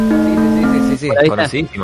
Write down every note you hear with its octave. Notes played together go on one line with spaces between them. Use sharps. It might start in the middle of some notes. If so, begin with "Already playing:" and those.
Already playing: A3
D#4
A3
C4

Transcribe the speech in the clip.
Sí, sí, sí, sí.